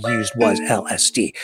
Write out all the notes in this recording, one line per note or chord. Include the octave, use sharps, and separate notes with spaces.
C#5 D5 F5 E6 A6 B6
A#3 D#4 A4 A5 D7 D#7